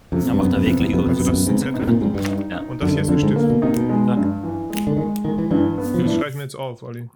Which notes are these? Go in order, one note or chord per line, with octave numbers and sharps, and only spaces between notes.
F2 C3
G2
F#2 B3
F#2
F2 C3
E2
F2 B3
F2
F#2 B3
F2
F#2
G#2 C3
D#4
A2
A#2
G#2 G3
G2
D#4
D#4
F#2 D3
G2
F2 D3
G#2
A#3
B2
C3 D#4
B2
G#3
G2
E3
G#3
D3
D#3 G#3
D#3 G#3
E3
G2 E3
B3
F3
E3 D4